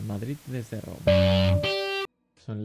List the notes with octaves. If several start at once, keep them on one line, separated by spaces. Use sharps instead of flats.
F#2 D5
G4